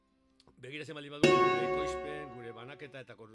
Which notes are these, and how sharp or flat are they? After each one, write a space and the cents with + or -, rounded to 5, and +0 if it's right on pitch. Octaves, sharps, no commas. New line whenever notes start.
F#4 +0 C#5 -15